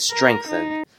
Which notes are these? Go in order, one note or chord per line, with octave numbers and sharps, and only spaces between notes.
A#4
D#4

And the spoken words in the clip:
strengthened